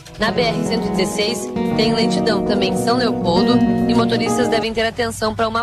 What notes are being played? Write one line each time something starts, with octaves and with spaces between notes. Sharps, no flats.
G#3
F#3
E3 G#3
B3
F#3 B3
G#3
G#3
G#3
F#4
B3
F#3 A#3
D#3
D#4
F#3
D#4
F#3
B3
F#3
B2
B3
B2
F#3
B2 A#3
B2
F#3
B2
A#2
D#4
G#4
D#4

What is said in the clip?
Na BR-116, tem lentidão também em São Leopoldo e motoristas devem ter atenção para uma